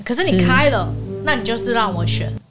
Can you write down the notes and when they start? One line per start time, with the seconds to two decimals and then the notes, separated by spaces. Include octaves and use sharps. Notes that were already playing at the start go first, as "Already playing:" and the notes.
0.20 A1 B2 D3
1.02 G#1 G3
1.87 A1 A2 C#3 A3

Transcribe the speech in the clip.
可是你开了，那你就是让我选。